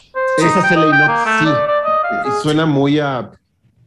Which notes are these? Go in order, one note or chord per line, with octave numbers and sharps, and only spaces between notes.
C5
D#4
G5
D#5
G5
A#3
A3
D5
D5
D#5
F5
G#4